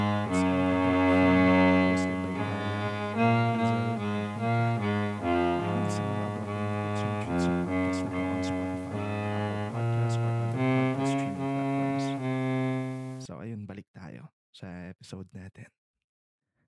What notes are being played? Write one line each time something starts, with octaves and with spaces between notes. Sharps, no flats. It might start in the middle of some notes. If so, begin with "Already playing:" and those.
Already playing: G#2 G#3
F#2 F#3
G#2 G#3
A#2 A#3
A#2 A#3
G#2 G#3
A#2 A#3
G#2 G#3
F2 F3
G#2
G#2
F2
F#2
F#2
G#2
A#2
C3
C#3
C#3
C3